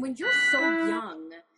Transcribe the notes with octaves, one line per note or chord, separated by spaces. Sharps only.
F#6 B6
E4